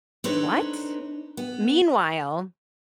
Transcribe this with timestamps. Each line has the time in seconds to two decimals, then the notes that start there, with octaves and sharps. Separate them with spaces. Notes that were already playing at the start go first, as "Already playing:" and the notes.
0.24 C4 D4 D#4 A4 B4 C#5
1.37 B3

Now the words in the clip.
What? Meanwhile,